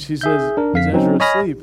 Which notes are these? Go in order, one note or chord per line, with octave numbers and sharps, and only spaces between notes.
G#4 E5 G6
D4 A#4
F2 F5 B6
F#3 C4 C#4 D#4
C#5 D#5 G#5 B5 F6 A#6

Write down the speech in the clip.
she says is ezra asleep